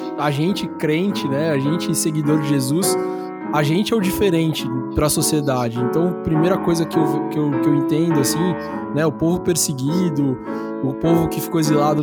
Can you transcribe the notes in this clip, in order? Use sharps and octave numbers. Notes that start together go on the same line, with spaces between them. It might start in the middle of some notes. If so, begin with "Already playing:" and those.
Already playing: E3 C4 D#4 F#4
F#2 E3 C4 D#4
A2 G#3 C#4
E3 G#3 C4
D#3 G#3 C#4
D#3 F#3 C4 F#4
E3 G#3 D#4
C#3 E3 C4 E4
C#3 G#3 C#4 E4
D#3 A3 D#4 F#4
C#3 F#3 A3 C#4
E2 D#3 G#3 C#4 F#4
C#3 E3 A3 D#4 F#4
C3 E3 C4 E4
E2 D#3 A3 D#4
A2 G#3 C#4
A2 F#3 C#4
G#2 E3 A3 C4 D#4
E3 A3 C#4 E4
E3 A3 C4 D#4 F#4
C#3 E3 G#3 C4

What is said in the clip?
a gente crente, né, a gente seguidor de Jesus, a gente é o diferente para a sociedade. Então, primeira coisa que eu, que, eu, que eu entendo, assim, né, o povo perseguido, o povo que ficou exilado